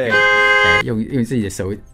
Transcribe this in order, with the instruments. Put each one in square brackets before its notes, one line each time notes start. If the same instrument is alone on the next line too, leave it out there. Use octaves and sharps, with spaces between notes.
[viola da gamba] G#4 [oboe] C5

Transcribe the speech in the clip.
哎、嗯欸，用用自己的手